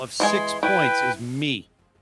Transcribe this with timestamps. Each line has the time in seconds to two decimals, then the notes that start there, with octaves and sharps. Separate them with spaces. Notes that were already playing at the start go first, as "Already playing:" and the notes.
0.20 E3 G#3 G#5 C6
0.63 E4 B4 G5